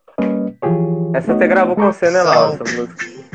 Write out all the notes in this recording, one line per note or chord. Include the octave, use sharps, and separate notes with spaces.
G3 A#3 C#4 B4 D#5
E3 F3 F4 G4 G#4 C#5
A3 B3 D#4 F#4 C#5 D#5
G#3 A4 A#5 C#6 D6 G6